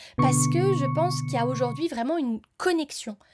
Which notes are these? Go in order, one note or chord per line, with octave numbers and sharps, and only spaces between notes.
B2 D3 B3 C#6 C#7